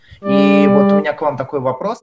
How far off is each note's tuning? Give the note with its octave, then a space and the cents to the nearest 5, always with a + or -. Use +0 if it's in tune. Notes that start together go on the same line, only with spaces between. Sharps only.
G3 +30 D5 +15